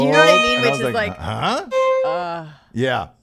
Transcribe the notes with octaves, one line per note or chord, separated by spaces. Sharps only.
D#5
C5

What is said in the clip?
You know what I mean? And I Which was is like, huh? uh, Yeah.